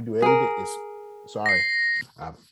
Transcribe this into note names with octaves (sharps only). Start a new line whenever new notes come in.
G#4 A#4
A#6 C7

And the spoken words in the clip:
do everything. It's sorry, I've